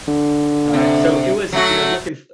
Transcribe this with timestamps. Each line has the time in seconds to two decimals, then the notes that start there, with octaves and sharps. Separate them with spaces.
0.08 D3
0.73 C3
1.52 F#3 A3 F#4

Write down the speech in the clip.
Uh, so it was, you know, looking